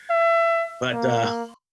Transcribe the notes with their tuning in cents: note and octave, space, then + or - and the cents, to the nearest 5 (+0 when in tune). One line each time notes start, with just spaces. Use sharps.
E5 +25
A#3 -5